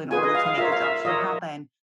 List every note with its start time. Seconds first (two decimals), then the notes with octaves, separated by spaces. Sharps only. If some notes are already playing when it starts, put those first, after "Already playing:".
0.11 F4 G#4 B4 G#5
0.23 D#5
0.35 F5
0.46 F5
0.58 F4 A#4 C#5 E5
0.72 F5
0.81 E5
1.05 F4 A#4 C#5 D#5